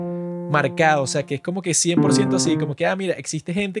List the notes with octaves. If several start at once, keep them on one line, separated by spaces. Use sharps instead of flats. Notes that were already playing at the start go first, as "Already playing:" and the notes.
Already playing: F3
D3
C3
C3
D#3